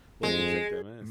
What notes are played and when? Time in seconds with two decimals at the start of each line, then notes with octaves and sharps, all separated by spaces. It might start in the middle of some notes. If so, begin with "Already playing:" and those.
0.23 F2 G#3